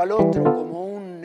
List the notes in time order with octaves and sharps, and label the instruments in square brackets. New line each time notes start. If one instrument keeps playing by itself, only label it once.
[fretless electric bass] E3 [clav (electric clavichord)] G3
[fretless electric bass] D3
[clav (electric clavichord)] B3 F4 A4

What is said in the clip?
al otro como un